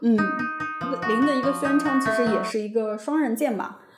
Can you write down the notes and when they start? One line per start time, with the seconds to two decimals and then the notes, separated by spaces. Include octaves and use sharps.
0.18 D#4
0.39 D#4
0.60 D#4
0.81 F3
1.02 F#4
1.22 F#4
1.43 F3
1.65 D#4
1.85 F#4
2.05 A3
2.26 F#3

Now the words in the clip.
嗯，零的一个宣称其实也是一个双刃剑吧。